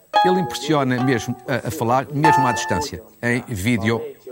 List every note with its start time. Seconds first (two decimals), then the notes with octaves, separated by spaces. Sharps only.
0.14 D#5 G#5
0.98 F#4 G4
2.24 F4 G#4 A5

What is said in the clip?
Ele impressiona mesmo a, a falar, mesmo à distância, em vídeo,